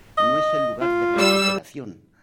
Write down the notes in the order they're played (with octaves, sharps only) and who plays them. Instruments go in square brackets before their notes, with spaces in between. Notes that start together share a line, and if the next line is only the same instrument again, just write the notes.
[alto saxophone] D#5
F4
[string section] G3 E6